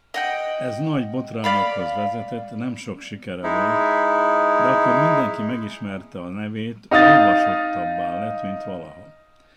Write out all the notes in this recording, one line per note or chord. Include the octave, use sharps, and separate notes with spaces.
D#5 F#5 G5
D5 F5 B5
G#3 D#4 E4
D#4 F5 D#6 A6